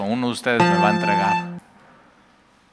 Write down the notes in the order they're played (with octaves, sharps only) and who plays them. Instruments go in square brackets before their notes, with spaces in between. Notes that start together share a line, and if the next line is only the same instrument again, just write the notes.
[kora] F3 [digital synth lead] A5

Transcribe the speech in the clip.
uno de ustedes me va a entregar.